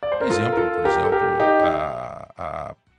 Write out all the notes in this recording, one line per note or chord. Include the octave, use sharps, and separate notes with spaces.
D5
C5
A#4
F4 A4
A#4
F4 A4
G4 A#4
G4
A4
G4 A#4
D#4 G4